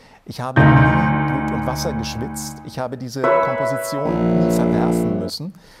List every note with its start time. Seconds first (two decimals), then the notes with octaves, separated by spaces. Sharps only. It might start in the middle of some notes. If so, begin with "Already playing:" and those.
0.56 D2 D#4 G6
3.24 B4 C#5 E5
4.05 A#1